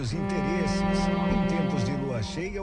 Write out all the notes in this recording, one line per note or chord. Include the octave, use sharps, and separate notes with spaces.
F3 G3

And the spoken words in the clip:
os interesses. Em tempos de lua cheia,